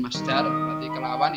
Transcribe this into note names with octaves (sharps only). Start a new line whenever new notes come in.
D#3
D#6
D#3
D#6
D#6
B5
G5
G5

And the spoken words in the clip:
masdar berarti kelawan